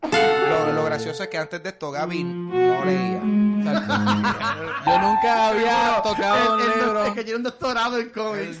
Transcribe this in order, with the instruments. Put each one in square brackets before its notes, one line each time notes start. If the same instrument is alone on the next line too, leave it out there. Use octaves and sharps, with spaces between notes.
[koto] A4 F5 F#5
[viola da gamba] F3
F#4
F#3
G#3
G#3
G#2
[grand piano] G5 A5
[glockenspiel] D#6